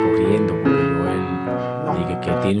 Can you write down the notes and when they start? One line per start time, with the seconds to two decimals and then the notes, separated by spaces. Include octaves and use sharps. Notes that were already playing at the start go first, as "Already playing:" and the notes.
Already playing: A2 A4
0.24 E3
0.65 C#3
1.06 F#3
1.47 B2
1.87 F#3
2.28 B2